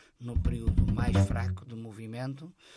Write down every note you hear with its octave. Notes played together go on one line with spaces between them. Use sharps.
F2
E2
F2
F#2
G2
G2
F#2
G2
F#2